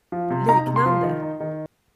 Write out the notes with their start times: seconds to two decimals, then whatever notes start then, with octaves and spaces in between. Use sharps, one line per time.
0.12 F3
0.30 C3
0.48 D#4 A#5
0.67 C3
0.76 C6
0.86 F3
1.04 D#3
1.22 D#4
1.40 D#3